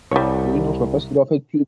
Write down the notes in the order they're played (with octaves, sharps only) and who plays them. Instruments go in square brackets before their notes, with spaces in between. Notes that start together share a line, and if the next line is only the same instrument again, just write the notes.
[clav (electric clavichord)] C2 [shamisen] G3 C#5